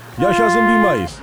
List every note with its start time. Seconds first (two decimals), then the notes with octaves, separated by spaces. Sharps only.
0.21 F4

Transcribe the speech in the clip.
Yaşasın 1 Mayıs.